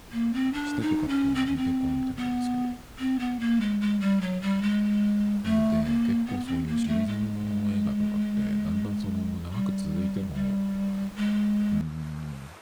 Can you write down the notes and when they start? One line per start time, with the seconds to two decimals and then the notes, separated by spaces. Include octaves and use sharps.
0.12 A#3
0.34 C4
0.53 D4
0.81 D#4
1.08 C#4
1.35 C4
1.46 C#4
1.56 C4
2.17 B3
2.99 C4
3.19 B3
3.40 A#3
3.61 G#3
3.81 G#3
4.01 G3
4.21 F#3
4.42 G3
4.62 G#3
5.44 A3
5.85 A#3
6.26 B3
6.46 C4
6.67 A#3
6.87 A3
7.08 G#3
9.53 G3
10.34 G3
11.16 G#3